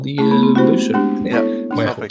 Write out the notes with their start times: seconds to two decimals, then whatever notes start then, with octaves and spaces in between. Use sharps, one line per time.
0.18 A3 C#4 E4 G#4
0.31 B3
0.43 C4
0.55 G#3 C#4 E4 F#4 G4 C5
0.94 G#3 B3 D4 G4
1.32 B3 E4 A4 C#5
1.71 A3 D4